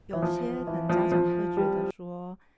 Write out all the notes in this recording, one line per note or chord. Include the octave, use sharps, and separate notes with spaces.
E3
F3
E3
F3
F3
G3